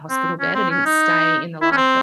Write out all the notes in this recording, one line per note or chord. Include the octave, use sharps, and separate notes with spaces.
C4
C#4
C4
C#4
D#4
E4
C#4
C4